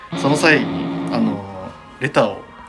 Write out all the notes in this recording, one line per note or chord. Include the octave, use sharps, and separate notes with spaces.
E3 F3 C#4